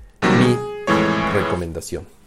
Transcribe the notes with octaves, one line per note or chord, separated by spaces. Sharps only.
C#2 C3 D#3 F#3 G3 A#3
G#4
F2 A2 E3 G#3 C#5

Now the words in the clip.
mi recomendación.